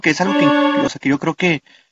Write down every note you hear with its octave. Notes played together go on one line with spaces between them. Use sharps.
D4 C#5